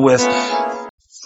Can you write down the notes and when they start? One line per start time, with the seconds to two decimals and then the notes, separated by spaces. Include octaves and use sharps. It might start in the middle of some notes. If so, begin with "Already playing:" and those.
0.18 A3 B3 C#4 F4
0.49 A#3 C#4 E4 G#4